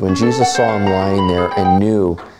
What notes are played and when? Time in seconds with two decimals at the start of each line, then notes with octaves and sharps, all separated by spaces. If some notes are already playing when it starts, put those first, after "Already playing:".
0.09 C#4
0.23 A4
0.41 F#5
0.55 C5
0.69 F5
0.87 A#5
1.01 F#4
1.18 B5
1.38 G#4
1.51 G5
1.65 G5